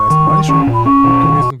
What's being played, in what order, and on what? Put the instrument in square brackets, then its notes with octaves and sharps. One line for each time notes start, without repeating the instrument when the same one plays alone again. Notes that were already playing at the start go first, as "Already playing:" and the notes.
Already playing: [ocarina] C#6
[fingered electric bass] D#3
D#3
[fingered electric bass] C#4 [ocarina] C#6
[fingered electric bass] A#2
[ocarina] B5
[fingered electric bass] C#4 [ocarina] C#6
[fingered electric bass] B2
D#3